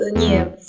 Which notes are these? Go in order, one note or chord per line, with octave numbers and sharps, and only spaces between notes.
E2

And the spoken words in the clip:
не